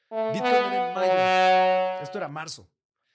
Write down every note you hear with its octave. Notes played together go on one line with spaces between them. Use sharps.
A3
B3
F#3